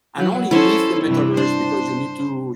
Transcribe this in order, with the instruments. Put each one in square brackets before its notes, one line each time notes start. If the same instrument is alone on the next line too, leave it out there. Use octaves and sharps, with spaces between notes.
[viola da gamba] E3 F#3 F#4
[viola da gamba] C#4 A4 C5 [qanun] E4 C#5
[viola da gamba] G2 C3 E3
[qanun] D4 [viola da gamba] C5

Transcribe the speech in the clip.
and only leave the metaverse because you need to,